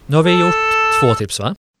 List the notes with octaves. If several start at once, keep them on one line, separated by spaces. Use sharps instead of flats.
A4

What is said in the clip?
Nu har vi gjort två tips va?